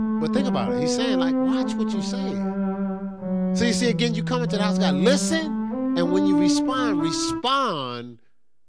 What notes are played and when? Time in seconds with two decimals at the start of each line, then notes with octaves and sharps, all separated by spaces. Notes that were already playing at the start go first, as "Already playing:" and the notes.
Already playing: A3
0.35 G3
0.66 B3
0.99 C4
1.61 A3
1.93 G3
3.20 F#3
3.83 E3
4.46 F#3
5.10 G3
5.41 A3
5.73 C4
6.04 D4
6.67 D4
6.99 E4